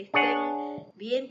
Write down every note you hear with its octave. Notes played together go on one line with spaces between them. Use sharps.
D4 G#4 C#5 F#5